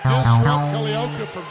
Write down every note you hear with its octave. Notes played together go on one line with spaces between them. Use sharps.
C3
A#2
D3